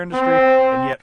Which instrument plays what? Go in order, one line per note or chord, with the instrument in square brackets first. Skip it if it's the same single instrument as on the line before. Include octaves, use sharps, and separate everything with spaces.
[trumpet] C4